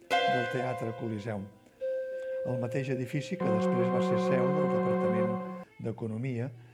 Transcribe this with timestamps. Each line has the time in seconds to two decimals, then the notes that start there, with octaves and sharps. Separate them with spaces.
0.10 B4 C5 F5
1.80 C5
3.40 F#3 C5